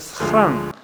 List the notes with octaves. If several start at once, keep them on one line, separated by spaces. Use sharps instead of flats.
D2 D3 F3 G#3